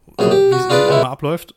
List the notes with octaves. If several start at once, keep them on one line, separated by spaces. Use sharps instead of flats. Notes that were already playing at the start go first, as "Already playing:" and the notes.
A#1 F#2 G#4
G4
F#4
D4 F4 G#4 B4 D5
C#2 G#3 E4